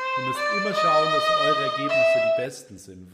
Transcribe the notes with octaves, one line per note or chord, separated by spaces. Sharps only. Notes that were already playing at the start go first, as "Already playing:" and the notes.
Already playing: C5
D5
D#5
E5